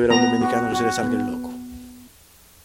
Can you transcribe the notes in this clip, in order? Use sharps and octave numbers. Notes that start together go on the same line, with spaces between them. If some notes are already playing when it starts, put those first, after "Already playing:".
B3 A#5
F#4
F#4
B3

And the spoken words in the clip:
ver a un dominicano que se le salga el loco.